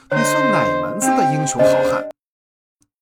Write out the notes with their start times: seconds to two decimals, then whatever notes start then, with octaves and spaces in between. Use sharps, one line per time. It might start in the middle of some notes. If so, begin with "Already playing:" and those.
0.12 D3 C5 C#5 D#5
1.02 C4 G4
1.59 C#3 B3 D4 G#4 C5 D#5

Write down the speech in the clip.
你算哪门子的英雄好汉？”